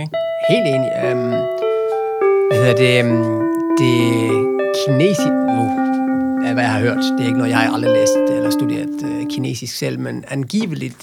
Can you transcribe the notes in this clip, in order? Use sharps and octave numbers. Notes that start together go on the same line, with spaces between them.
E5
E5
E5
F#4
E5
A4
G5
G4
D5
D5
E4
E4
E4
C4
G4
D5
D5
C4
G5
C4
C4
C4
C4
C4
C4
D4
C5
D4
D4
D4
D4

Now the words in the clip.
Ikke? Helt enig. Um, hvad hedder det? Um, det kinesiske... Nu af hvad jeg har hørt. Det er ikke noget, jeg har aldrig læst eller studeret uh, kinesisk selv, men angiveligt